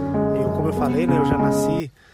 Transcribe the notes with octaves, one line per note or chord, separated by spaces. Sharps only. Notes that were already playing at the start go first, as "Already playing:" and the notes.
Already playing: F#2 D3 C#4
G#3
F#2
B3
C#3
G#3